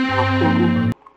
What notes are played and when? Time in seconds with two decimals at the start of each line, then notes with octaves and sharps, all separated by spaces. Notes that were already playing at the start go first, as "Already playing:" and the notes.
Already playing: C4
0.09 G2
0.42 F3 A#3 D#4 G4
0.76 A2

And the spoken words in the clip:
em Helsinki.